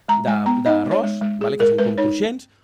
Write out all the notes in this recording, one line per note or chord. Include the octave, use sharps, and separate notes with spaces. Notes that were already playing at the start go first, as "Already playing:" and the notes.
G#3 A#5
G#3 G#5
B3 A#5
D#4 D#5
G#3
C#5
G#3
G#3
G#3 G#4
G#3 A#4
G#3 B4
D#4 C#5